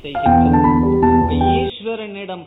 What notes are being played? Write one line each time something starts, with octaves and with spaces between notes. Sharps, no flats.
F5
E2 G5
D3
A5
E2 B5
G3
E2 A5
E2
G3 G5